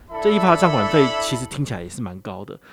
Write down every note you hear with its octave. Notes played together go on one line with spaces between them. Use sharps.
D4 E4 A4 E5 A5 B5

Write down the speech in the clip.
这一趴的账管费其实听起来也是蛮高的，